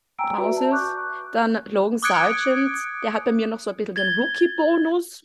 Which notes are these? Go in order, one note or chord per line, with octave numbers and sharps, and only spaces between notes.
G5 G#5 A#5 E6 D7
F#4 B4 D5 E5
A5
C#6 D6 F#6 G6
D6 D#6 F#6 G#6 C#7 D7
G#6 A6 G7